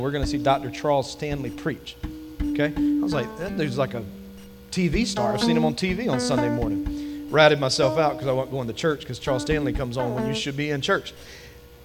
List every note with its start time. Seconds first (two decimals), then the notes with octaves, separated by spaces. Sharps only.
0.23 D4
1.31 D4
2.03 D#4
2.40 D4
2.76 D4
3.12 A3
3.48 G3
4.93 G3
5.16 G#3
5.41 A#3
5.89 A3
6.13 B3
6.37 D4
6.62 D4
6.86 D4
7.82 D#4
9.27 D4
9.51 D4
9.75 C#4
9.99 D4
10.10 G#3
10.17 A3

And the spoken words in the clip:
We're going to see Dr. Charles Stanley preach. Okay? I was like, that dude's like a TV star. I've seen him on TV on Sunday morning. Ratted myself out because I wasn't going to church because Charles Stanley comes on when you should be in church.